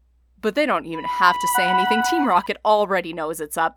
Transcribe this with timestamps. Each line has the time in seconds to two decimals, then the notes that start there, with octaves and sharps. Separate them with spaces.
0.97 B5
1.54 F#5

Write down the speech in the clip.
but they don't even have to say anything. Team Rocket already knows it's up.